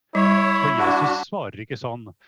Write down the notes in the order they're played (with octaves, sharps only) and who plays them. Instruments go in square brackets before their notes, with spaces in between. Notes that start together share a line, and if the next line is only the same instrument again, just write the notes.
[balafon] G3 [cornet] E4 [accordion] C#5
[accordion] D4 F#4